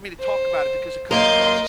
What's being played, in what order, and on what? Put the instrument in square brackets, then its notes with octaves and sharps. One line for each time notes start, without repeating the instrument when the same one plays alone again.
[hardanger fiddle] C5
[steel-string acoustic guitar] F#2 A#3 A#4 [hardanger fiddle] D#5 [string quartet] C6 G6 A6